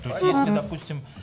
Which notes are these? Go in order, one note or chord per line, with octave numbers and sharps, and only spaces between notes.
F#4
C#4
G#3